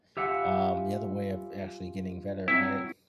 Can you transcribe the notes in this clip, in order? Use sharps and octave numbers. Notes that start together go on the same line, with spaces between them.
F4 G4 E5 F#5 G#5 B5
F#3 C4 E4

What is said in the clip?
um, the other way of actually getting better at it